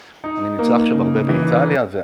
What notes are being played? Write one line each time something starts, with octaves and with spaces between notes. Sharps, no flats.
D#4
A#3
C#3
E3